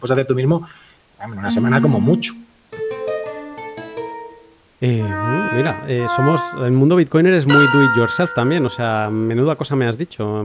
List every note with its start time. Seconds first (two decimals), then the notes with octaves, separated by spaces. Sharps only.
1.43 A#3
2.73 A4
2.91 C4
3.07 D#5
3.26 D4
3.57 A4
3.77 E4
3.97 A#4
4.99 D#4
5.99 F4
7.50 B4 A#5 F6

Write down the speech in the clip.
puedes hacer tú mismo en una semana como mucho. Eh, mm, mira, eh, somos. El mundo Bitcoiner es muy do it yourself también. O sea, menuda cosa me has dicho.